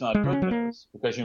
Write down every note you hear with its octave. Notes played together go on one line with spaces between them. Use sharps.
G#3
C#3
C#4
F#3
A#3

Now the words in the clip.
not good news because you